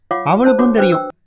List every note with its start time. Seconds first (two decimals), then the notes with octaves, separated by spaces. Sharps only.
0.11 F4 C#5 F5 F#5 D6
0.45 C5 A5
0.59 D4 F#4 C#5 D6
0.77 D4 B4 C5 G5
0.92 G5 E6